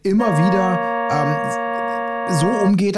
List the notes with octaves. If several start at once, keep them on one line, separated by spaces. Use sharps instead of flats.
A#3 C#5 A#5